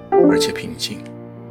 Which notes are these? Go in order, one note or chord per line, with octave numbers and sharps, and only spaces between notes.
G4
F3
D4
A4